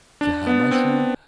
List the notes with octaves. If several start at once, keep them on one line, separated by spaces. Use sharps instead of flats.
D4
B3
C4